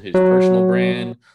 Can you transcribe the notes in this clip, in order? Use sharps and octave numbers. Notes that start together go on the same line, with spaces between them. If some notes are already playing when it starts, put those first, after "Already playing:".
F#3